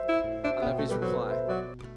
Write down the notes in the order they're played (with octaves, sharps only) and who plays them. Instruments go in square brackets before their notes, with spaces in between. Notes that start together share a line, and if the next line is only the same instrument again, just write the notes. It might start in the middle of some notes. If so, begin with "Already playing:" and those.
Already playing: [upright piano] C5 E5
[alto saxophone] E4
[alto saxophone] D4 [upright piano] C5 E5
[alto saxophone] B3 [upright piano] E5 G5
[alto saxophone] A3 [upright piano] A4
[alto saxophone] G3 [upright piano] B4
[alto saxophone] F#3 [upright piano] A4 C5
[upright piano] B4
C5 E5
[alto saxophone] F#3 [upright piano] D5 F#5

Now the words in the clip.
I love his reply.